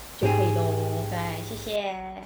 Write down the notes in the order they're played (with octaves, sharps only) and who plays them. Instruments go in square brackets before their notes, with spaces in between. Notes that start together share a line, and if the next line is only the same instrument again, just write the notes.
[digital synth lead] G#2 [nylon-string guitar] G4 G#4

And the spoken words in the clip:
就可以喽。对，谢谢，